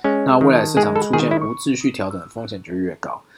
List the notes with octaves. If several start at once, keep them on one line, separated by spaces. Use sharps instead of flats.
G#3 C#4
D#3
G#3 G#4
A4
D#3 G#4
E4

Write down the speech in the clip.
那未来市场出现无秩序调整的风险就越高，